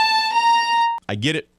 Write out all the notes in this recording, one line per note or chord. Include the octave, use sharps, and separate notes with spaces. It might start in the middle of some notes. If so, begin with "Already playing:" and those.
Already playing: A5
A#5